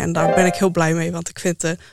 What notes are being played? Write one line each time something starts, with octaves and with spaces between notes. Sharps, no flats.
C5 D5 D#5 F5 G5